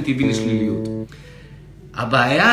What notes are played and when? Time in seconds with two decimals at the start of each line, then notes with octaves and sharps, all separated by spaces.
0.23 A2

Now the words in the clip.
טבעי לשליליות. הבעיה